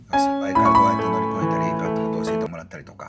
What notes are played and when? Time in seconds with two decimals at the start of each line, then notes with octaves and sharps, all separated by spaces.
0.13 C#4 G#5
0.55 A2 B5
0.65 C#6
0.75 B5
0.99 A3
1.42 E3
1.84 A3
2.27 A3